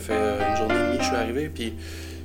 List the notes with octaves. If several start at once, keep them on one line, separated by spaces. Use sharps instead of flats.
C4 D#4
D#4 G4
D4 F4
C4 D#4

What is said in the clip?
fait euh, une journée et demie que je suis arrivé, puis,